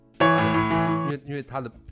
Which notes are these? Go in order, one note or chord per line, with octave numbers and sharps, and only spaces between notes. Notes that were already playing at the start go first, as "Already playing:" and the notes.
E3 C#5
A2
A2
E3
E3